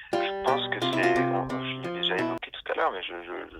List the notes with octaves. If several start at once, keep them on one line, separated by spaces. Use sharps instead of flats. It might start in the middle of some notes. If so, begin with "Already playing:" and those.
G3 F4
B2 G4
C3 F4
E4
F4
C3
C3
F3
B2 E4